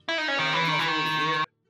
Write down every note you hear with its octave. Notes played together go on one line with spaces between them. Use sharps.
E4
D#4
C#4
D#3
E3
D#3
E3
D#3